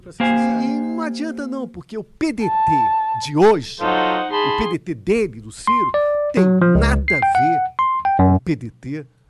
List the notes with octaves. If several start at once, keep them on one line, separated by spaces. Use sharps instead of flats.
A#3 G4 C5 F5 G#5
A5
F#3 D#4 F4 A4 C5 D#5 F#5
G#4 A5 B5 C6
C6
D5
F#3
F3
C#2
C7
G5
F#5
C6
G5
F#2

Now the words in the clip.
pra ser sincero. E, e não adianta não, porque o PDT de hoje, o PDT dele, do Ciro, tem nada a ver com o PDT